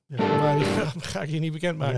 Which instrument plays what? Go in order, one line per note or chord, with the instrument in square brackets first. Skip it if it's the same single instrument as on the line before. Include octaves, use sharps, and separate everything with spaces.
[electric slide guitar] A2 G3 D4 G4 A#4 [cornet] A4
[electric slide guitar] A2 G3 D4 G4 A#4